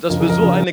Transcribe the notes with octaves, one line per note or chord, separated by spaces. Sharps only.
F2 C#3 F3 A#4
G#4
A#4
C#3 F3